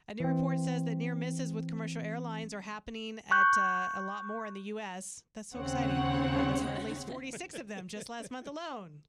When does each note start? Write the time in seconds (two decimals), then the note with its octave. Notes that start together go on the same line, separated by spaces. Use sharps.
0.20 E3 C4
3.31 C#6 F#6 G6
5.55 D#2 C#3 C4 C#5 F#5